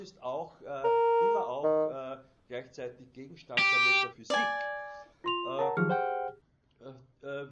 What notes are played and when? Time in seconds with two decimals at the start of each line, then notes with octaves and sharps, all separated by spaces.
0.84 A#4
1.63 D#3
3.59 G4
4.30 D5 G#5
5.24 F4 C6 F7
5.59 A#4 C#5 F#5 A5 A#5
5.77 D#3 F3 F#3 G4 G#4 F6
5.89 C5 F#5 G5